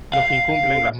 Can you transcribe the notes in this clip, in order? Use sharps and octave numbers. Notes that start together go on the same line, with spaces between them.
F5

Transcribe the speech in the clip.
Los que incumplen las